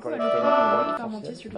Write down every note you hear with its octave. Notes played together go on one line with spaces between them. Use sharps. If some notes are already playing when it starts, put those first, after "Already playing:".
D5 E5
D4 E5
E6